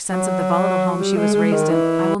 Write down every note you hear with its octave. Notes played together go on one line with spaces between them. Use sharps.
F#3
G3
G#3
G#3
D#3
E3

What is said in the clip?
sense of the volatile home she was raised in. I will